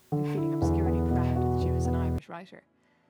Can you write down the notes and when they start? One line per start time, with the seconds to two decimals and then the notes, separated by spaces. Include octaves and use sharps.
0.12 D3
0.37 E4
0.62 E2
0.86 B3
1.11 B2
1.36 F#4
1.61 E2
1.85 B3